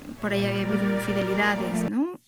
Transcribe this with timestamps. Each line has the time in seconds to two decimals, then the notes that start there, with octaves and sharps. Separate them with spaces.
0.14 A#2 G3 C#5 E5
0.47 A#4 D5
0.79 A#4 D5
1.45 A#2 F3 A3